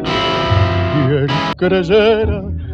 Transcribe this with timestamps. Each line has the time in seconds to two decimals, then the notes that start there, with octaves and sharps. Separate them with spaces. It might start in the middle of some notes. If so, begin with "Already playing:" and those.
0.06 F3 C4 E4
1.29 E3 G#3 C#4 E4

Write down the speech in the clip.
Quien creyera